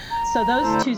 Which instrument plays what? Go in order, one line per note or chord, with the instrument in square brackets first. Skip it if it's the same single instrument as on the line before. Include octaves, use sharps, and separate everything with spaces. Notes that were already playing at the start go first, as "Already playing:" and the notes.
[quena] A#5
[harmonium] D3 A3 E4 A4 C5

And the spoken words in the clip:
So those two wow.